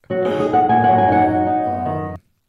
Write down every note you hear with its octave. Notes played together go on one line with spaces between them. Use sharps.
F#3 F#4
D#4 G#4
G#4
B3 F#5
A#2 G#5
F#3 F#5
G#5
D#4 F#5
F#3
D#4
B3
D#3